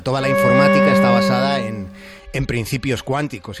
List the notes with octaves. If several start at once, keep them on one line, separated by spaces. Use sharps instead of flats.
G3 C#5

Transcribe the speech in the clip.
Toda la informática está basada en, en principios cuánticos.